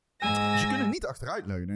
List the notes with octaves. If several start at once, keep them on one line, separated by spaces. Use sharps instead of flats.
G#2 G#3 G#5 E6 A#6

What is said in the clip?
ze kunnen niet achteruit leunen.